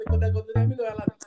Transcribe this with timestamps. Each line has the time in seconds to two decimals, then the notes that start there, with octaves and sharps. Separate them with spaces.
0.09 E2
0.24 F#2
0.56 A2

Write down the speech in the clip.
E quando a conta terminou, ela